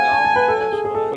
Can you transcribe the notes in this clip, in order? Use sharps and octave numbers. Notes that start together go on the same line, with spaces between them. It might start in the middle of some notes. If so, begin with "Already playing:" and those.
Already playing: F5 F#5 G#5
A5
A5
B4
A4
A4
G#4
G#4
A4